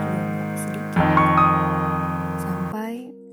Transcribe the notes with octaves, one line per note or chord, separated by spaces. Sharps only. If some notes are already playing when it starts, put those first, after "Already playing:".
Already playing: G#2 D#3
F2 D#3
C#6
D#6